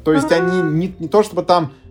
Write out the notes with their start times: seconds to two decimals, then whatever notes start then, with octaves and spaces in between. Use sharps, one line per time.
0.14 C#4
0.22 D#4
0.30 B4
0.37 F#4